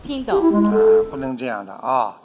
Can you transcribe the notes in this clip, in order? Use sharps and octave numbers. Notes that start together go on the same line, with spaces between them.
G4
E4
G#3
G#3
A4